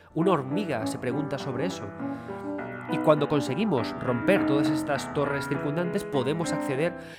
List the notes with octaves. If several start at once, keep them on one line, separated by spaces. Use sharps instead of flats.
G2 E4
E3 D4
A1 C#4
G3 C#4
G2
C#4
E3
A#2 C#4
G3
D4
B1
B3 D#4
A#2
D4
G3
E2 D4
C#3
D#4
F1
F1
E2
C#3
E3
G#3
G#2
C4 D4
E3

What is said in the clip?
Una hormiga se pregunta sobre eso. Y cuando conseguimos romper todas estas torres circundantes, podemos acceder